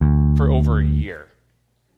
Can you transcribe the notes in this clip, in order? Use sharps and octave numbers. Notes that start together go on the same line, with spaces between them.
D2